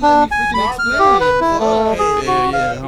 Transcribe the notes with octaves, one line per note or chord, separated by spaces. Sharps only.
D4
G#5
B5
F6
G4
B4
E4
A3
G#4
F#4
F5